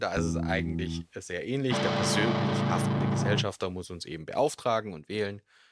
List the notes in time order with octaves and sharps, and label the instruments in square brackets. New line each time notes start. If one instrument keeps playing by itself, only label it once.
[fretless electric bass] E2
[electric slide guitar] A2 C#3 G3 F4 A4 D5